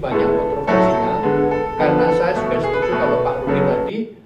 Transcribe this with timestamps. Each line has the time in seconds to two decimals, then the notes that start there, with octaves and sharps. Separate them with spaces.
0.11 A2 G#3 B3 A4
0.67 A2 F#3 A3 A4
1.23 D3 G#3 B3
1.51 A4
1.79 D3 F3 B3
1.98 B4
2.08 A4
2.36 B2 A3
2.63 G#4
2.73 B4
2.82 A4
2.92 B2 A3 B4
3.47 C#3 F#3 B3 A4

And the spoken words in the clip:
banyak kontroversinya karena saya juga setuju kalau Pak Rudi tadi